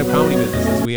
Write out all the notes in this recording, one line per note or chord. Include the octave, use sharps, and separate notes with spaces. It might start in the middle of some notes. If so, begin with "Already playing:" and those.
Already playing: B2 F#3 B3
B4
D#5
C#5
E2 B2 A3 C#4 D#5